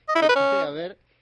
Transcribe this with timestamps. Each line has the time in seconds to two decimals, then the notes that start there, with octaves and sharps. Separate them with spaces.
0.09 D#5
0.15 E4
0.22 D#4
0.29 B4
0.36 C#4